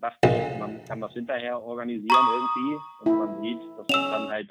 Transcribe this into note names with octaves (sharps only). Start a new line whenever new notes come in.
A#1
A#5 C#6 D#6
E4
C#4 E6 E7 F7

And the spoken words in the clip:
dachte, man kann das hinterher organisieren irgendwie. Und man sieht, dass das dann halt